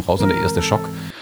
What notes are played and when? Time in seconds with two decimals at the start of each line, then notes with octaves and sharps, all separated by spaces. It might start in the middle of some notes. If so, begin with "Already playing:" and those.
0.18 G#2 E3 G#3 C4 A#4
0.55 A4